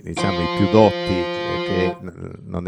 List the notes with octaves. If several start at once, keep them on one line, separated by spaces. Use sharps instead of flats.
F4 C5